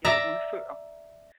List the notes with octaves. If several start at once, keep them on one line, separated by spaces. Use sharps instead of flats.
D5 E5 A#5